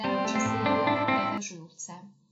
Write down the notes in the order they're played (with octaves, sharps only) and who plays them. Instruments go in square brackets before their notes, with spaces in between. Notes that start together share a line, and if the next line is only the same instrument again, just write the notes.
[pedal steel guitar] G3 [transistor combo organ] C4
[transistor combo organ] A3
[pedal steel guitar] C4
[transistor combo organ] A2
[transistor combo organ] C4 [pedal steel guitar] D4
[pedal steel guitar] D4 [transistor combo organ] E4
[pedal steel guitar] C4 [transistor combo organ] E4